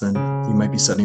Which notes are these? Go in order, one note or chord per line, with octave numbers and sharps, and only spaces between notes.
C#3